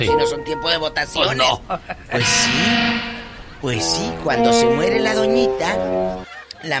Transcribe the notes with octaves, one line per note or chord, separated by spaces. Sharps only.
A#4 A#5
A#3 B4
E2
A#3
C3
F#2